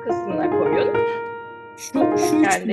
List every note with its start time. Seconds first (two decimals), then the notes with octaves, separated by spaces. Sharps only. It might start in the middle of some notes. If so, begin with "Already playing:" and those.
Already playing: A#4
0.09 F4
0.30 D#4
0.43 F4
0.52 G#4
0.66 A#4
0.73 G#4
0.94 A#4
1.96 D#4
2.01 F4
2.12 G#4
2.22 F4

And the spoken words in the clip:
kısmına koyun. Şu şu üç Kendi